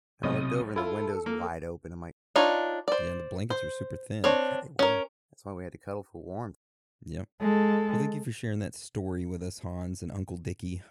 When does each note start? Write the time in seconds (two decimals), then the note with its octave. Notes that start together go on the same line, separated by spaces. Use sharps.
0.23 B1 A2 C3 D#5 D#6
0.76 E4 F4 A4
1.26 A#3
2.36 D4 D#4 F4 C#5
2.88 C5 D5
3.50 C5
4.24 C4 D4 C#5
4.79 C#4 A#4
7.41 G#3 A4